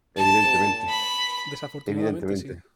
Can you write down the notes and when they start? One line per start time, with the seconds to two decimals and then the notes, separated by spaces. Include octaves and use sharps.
0.18 A5
0.89 B5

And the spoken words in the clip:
Evidentemente. O, Desafortunadamente sí.